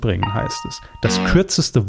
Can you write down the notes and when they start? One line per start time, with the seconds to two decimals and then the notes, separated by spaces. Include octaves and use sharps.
0.23 A#5 D#6
1.04 F#2 A#3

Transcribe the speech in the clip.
bringen, heißt es. Das kürzeste